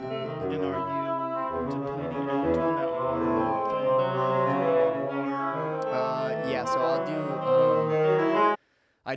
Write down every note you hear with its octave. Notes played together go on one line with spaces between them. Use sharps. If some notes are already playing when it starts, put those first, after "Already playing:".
Already playing: C3
A3
D#3
F#2
F#2
E4
E4
E4
E4
C4
E2
C#3
C#3
E2
C#3
C#3
E2
E3
E3
C3
E2
A2
C4
G#3
C4
C3
F#3
C3
F#3
C#3
E3
C#3
C#3
C#4
C#4
E4
D#3
C4
A3
D#3
A3
E3
E2
C4
E3
F#3
D#3
C4
C4
D#3
D#3
D#3
F#3
E4
G#3